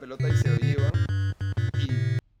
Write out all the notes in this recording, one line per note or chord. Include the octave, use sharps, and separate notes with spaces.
C3
G2 A#2
A#2 D3
A#2 D3
G2 A#2
F#2 A2
G2
G2
G2 A#2
G2 A#2
A2 C3